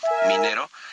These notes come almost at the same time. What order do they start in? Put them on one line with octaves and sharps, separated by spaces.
E5 G#5 A#4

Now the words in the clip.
Minero,